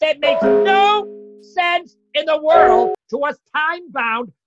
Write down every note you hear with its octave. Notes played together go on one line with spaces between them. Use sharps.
C#5 D5 E5 B5
G#3 C4 G#4 C5 F5
F#4 G#4 C#5 D#5 F5 F#5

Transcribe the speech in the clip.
That makes no sense in the world to us time bound,